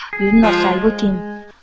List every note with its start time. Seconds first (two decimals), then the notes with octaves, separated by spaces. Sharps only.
0.13 G#4
0.42 F3 G#3
0.72 G#3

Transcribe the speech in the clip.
ер нь бол айгүй тийм